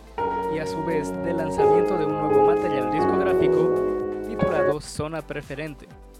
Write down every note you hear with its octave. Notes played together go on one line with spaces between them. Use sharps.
F#2 A#4
F#2
G#2 G#4
G#4
F#2 F#4
E2
G#2
C#5
F#4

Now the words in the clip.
y a su vez del lanzamiento de un nuevo material discográfico titulado Zona Preferente,